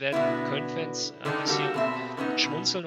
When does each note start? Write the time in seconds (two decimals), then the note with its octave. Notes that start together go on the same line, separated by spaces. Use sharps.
0.12 B2 D3 B3 E4
1.25 D3 D#3 D4 D#4 A4
1.47 G3 A#3 F#4 G4 A4
1.74 B2 C4 E5
2.17 D3 B3 C#4 D#4
2.43 B2